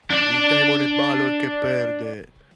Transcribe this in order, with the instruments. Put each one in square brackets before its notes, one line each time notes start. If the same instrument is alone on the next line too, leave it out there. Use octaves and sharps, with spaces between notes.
[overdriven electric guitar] D4 D5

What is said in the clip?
Il demone Balor che perde